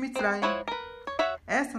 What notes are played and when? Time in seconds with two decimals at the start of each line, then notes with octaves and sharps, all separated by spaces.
0.15 C4 C5
0.42 F3 E4 C#5 F#5
0.68 A#4 B4
1.07 C#5
1.19 F#4 C#5 E5 F#5